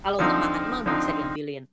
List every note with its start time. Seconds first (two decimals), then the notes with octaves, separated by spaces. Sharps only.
0.19 D3 F3 C4 D#4
0.86 D3 F3 C4 D#4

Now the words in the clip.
kalau untuk makan mah bisa diambilin.